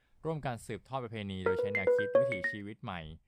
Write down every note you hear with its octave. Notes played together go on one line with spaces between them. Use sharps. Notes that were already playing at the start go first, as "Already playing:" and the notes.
A#4
B4
C7
B4
G6
C#5
C#7
A#6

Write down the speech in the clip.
ร่วมกันสืบทอดประเพณีโดยใช้แนวคิดวิถีชีวิตใหม่